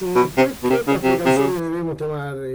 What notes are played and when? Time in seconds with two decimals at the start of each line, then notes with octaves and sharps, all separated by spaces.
0.15 B2
0.37 C3
0.64 B2
0.70 C3
0.88 C#3
1.03 C3
1.25 C3
1.37 C#3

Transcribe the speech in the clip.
¿Y después qué otras precauciones debemos tomar,